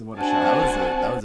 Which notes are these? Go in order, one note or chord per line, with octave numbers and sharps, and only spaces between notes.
C4 D4 F#4 F#5 G#5 A5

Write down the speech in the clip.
what a show. That was a that was